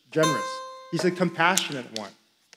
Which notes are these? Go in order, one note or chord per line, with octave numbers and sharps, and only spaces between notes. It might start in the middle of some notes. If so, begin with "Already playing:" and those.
C5